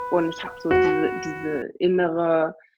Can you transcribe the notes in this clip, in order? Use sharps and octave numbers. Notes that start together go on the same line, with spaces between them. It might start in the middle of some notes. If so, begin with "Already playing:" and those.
Already playing: B4
F#4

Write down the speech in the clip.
Und ich habe so diese, diese innere